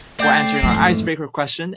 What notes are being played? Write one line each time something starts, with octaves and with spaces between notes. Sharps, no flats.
A3 C4 D5 G5
F2 G#2 E3 F#3 A3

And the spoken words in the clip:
for answering our icebreaker question.